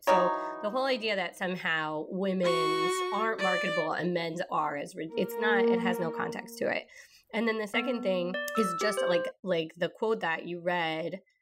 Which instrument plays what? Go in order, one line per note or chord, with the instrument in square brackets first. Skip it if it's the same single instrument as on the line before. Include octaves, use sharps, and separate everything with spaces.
[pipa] E3 F#3 D#4 C#5
[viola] F#4 C#6
D5
[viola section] A#3 A#4
[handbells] B3
D5
E6
G4
C5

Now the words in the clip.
So the whole idea that somehow women's aren't marketable and men's are is it's not it has no context to it. And then the second thing is just like like the quote that you read